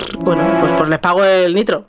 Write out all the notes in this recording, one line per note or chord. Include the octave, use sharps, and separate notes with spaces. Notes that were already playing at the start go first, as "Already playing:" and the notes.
E3 F3 C#4 E4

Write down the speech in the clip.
Bueno, pues, pues les pago el nitro.